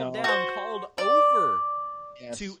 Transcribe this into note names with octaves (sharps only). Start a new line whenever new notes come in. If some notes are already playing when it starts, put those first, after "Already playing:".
F#4 C5
D5